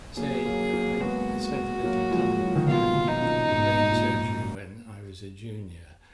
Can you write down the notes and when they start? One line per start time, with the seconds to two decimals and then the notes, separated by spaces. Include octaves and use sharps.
0.17 F#3 A#3 G#4
0.45 F#3 A#3
0.73 F#3 A#3
1.00 G#3 B3 F#4
1.42 F#4
1.83 F#3 A#3
2.11 F3 G#3
2.39 F#3
2.47 F3
2.56 D#3 F#3
2.67 B2 D#3 F4
2.95 B2 D#3
3.08 D#4
3.22 A#2 C#3
3.50 G#2 B2
3.92 A#2